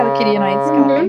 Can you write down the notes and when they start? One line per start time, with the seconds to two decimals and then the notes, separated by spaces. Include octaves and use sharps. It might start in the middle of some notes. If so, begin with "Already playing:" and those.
Already playing: C#3
0.34 C#3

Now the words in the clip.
ela queria, não é isso que ela uhum.